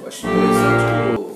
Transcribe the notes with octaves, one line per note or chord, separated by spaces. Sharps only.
A#1 F#3 A3 G4
A#2 A#3